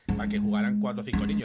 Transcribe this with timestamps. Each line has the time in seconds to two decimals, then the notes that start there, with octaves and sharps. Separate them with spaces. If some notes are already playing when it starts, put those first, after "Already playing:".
0.09 G#3
1.13 G#3